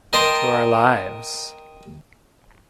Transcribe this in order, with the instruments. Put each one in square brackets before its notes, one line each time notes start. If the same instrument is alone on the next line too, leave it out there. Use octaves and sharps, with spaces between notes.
[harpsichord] A#4 D#5 G5 A5 A#5 C6